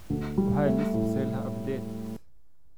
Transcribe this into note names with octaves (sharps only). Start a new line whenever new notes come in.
D2
G3
A3
A2